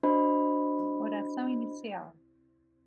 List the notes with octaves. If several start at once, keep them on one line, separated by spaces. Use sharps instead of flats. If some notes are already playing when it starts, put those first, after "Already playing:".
D4 F#4 C5 D#5 B5